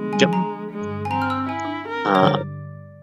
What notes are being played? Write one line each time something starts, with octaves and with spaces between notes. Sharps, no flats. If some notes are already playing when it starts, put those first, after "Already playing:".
Already playing: G#3
G#5
A#5
G#3
G#5
C4 A#5
F6
E6
E4 G#5
A#4
C#5
C5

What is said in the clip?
Yep. Mhm. uh